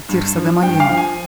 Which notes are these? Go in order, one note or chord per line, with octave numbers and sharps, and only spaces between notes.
G2
F3
G2 G5
F5
F3
G#5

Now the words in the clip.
Тирса де Малина.